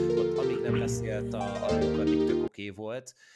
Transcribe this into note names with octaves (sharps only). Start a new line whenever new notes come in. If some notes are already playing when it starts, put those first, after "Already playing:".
Already playing: D#2 D3 F3 A#3 F4 G4 A4
A#4
F4 A4
A4
G4 A#4
C2 A#2 G3 A#3
G5
F5
D#5
D5
D#2 D#3 A#3 A4 C5
G4 A#4
D#4
D#4
G4
F4